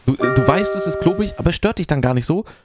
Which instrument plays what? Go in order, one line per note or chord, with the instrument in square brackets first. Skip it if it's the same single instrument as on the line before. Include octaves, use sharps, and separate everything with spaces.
[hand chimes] G4 D#5 D6 F6 A#6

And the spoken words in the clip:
Du, du weißt, es ist klobig, aber es stört dich dann gar nicht so,